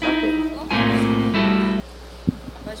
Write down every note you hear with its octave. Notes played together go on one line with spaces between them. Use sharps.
D#4 E4
A2 A3 A#3 C4 F4 G#5
G3 A3 E4 F#4 A4